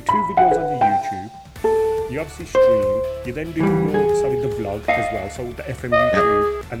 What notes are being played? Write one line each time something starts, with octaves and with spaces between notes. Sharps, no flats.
B5
F#5
B4
G5
A4
C5
E3 G3
G#4
D#5 F5
D#5
G#4